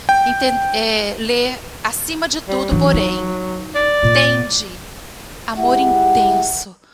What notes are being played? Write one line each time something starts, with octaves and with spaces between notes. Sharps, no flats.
G5
G3
E3 F#3 D4
D#4
D5
A#2
G#3 E4 G4 E5 F#5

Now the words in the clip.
entender, é, ler, acima de tudo, porém, tende amor intenso